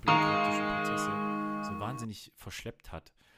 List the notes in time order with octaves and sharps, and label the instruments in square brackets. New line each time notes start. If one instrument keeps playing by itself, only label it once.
[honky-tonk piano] D#3 F5 F7 [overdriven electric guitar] G#3 [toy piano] A#5 [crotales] C#6